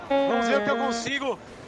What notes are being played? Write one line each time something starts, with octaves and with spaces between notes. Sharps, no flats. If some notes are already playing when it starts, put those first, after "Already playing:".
C#4
A#3
G#3
A#3